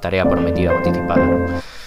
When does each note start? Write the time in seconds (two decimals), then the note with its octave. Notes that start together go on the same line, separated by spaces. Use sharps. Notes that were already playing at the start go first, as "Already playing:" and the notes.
0.24 F2 D5
0.55 F3
0.70 C5
0.86 F3
1.16 F2 C5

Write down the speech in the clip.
tarea prometida o anticipada, ¿no?